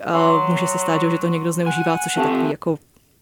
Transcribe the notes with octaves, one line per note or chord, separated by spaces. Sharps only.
F#3 G#5 C6 D6
F#5 G#5
A3 C4 F4 G4 G5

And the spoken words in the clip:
Eh, může se stát, že to někdo zneužívá, což je takový jako